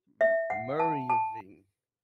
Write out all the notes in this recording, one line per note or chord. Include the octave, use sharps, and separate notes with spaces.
E5
F#5
A5
A5